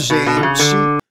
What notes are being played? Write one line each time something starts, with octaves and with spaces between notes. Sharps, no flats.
B2
B2
D3
C#3
D3